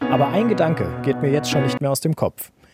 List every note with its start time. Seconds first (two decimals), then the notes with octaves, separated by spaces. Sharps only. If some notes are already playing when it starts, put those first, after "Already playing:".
0.01 B2 B3 C#4
0.20 B2
0.40 B2
0.59 B2
0.76 B2
0.96 B2
1.14 B2
1.34 B2
1.52 C3 B3 C#4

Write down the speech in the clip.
Aber ein Gedanke geht mir jetzt schon nicht mehr aus dem Kopf.